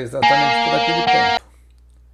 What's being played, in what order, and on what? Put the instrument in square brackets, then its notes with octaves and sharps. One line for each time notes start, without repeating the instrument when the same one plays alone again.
[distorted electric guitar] A#3 [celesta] G#5
[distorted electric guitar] A#3 [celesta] F#5